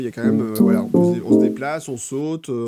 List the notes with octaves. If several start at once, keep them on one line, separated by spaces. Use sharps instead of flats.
A2
G3 A#3
F3
A3 C4 D#4 G4